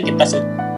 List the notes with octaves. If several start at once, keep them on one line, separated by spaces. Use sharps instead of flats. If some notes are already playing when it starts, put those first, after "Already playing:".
A2 E3 B3 D4 B4
D5
F#5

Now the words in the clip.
kita sem-